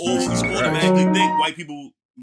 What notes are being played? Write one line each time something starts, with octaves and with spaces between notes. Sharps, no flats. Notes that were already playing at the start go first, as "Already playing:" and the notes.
C4
A#1
C#7
D#3
F#3
D#4
A#5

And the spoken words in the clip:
You, all, you automatically think white people